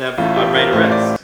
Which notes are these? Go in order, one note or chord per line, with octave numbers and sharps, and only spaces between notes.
A1 A2 A3 F4
G4
A#4
A1 A2 A3 C5
D5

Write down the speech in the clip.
they've uh, made arrests.